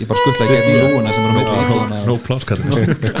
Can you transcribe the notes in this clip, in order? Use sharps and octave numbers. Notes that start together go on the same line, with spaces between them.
B4
C#5
A4
B3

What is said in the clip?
Ég bara skuttla í gegnum lúuna sem eru á milli íbúðana no pláskall